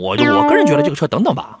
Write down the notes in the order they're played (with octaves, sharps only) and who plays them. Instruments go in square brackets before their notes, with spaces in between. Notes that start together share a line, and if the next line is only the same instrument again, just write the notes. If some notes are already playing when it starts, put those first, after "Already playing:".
[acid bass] D4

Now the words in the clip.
我就我个人觉得这个车等等吧。